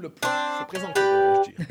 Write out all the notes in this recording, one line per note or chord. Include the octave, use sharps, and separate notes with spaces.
C4 D4
C#4
G4 B4 D5 G5